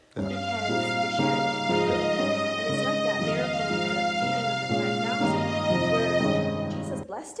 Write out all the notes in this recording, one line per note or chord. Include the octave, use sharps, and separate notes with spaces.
G2 G3 C#4 F5
A#2 G3 C4 D#4
C#3 G3 A#3 D#4
G#2 F3 G#3 D#4 D#5
G#2 G3 C#4
C#3 G#3 C#4
F2 D#3 G3 A#3 F5
G#2 F3 G#3 C4 D#4
C3 G3 C4 D#4
A#2 G#3 C#4 F5
G2 D#3 G3 A#3 C#4 D#5
F2 C3 F3
G2 D#3 G#3 C#4